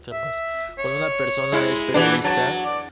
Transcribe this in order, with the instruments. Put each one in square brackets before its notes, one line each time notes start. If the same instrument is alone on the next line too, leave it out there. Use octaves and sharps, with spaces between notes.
[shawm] E5
C#5
[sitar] G#3 E4
E3 B3 D4
[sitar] F#3 [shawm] A5
[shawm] D5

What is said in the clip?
temas. Cuando una persona es periodista,